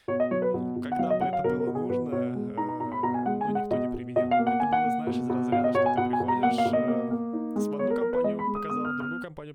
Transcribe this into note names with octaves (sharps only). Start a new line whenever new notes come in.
B2 C#5
D#5
F#3 C#5
B4
B2
B2
F#5
F#3 F5
D#5
F#3 F#5
F5
B2 A#4
A#4
B2
G#4
B2 B4
B2 C#5
G#3
D#4 A#5
A#5
B2 A#5
B5
B2 A#5
G#5
G#3 F#5
G#5
G#3
F#5
B2 D#5
B2
B2 D#5
F5
A#3
F#5
A#3 G#5
F#5
A#3
B2
B2
B2 F5
D#5
B2 C#5
G#5
B2 F#5
G#5
B2
A#5
A#3 F#5
F5
B2
D#5
A#3
A#3
D#4
G#3
B3 C#5
A#4
B3 A#4
B4
G#3 D#5
B5
G#3
D#6
B3 D#6
F6
B3
F6